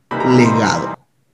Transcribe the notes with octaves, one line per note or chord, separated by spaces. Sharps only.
C3 E3 G3 A#3 D#4 B5
A#5
B5
C6